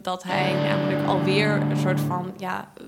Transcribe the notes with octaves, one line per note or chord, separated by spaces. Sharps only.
A2 D3 G3 D4